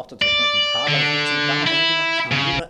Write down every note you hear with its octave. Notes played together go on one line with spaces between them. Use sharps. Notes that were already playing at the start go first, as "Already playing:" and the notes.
D5
D3
E4
C#3